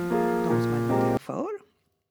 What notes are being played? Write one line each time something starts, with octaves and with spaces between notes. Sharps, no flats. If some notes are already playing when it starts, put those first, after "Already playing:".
Already playing: F3
A#3 F4 G#4
A#2
G#3 C4 G4 A#4